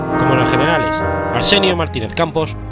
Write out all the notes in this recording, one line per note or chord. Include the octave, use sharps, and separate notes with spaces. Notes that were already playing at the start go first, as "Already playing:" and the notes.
Already playing: F2 C3 D#3
D#4
G2 D#3 G3